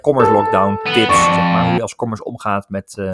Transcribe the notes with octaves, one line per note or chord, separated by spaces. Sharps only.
A4
B3
F2 D5 C#6